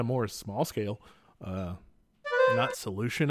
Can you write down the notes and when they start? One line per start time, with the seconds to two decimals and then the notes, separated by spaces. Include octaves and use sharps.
2.26 D5
2.32 B4
2.38 C5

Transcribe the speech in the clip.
of more small scale, uh, not solution,